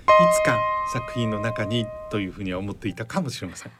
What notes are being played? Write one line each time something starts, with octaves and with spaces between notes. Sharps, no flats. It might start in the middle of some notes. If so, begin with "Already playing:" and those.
D#5 C6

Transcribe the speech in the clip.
いつか作品の中にというふうには思っていたかもしれません。